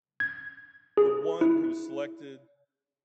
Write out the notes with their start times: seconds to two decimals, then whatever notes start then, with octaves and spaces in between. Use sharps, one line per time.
0.20 G#6
0.97 G#4
1.41 E4